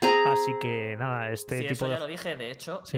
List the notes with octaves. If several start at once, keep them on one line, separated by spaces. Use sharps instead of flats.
C4 G#4 A#5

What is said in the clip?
Así que nada, este Sí, tipo eso de. ya lo dije. De hecho, Sí.